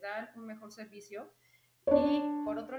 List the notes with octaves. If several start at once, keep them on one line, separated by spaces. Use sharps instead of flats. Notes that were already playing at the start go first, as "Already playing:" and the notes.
D4 C#5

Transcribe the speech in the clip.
dan un mejor servicio, y por otro